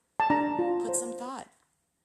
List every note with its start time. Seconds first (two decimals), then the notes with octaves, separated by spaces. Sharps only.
0.20 A5
0.30 D4 A#5
0.59 F4
0.89 C5